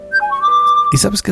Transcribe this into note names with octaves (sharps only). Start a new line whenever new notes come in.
G6
G#5
C#6
D6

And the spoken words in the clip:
¿Y sabes qué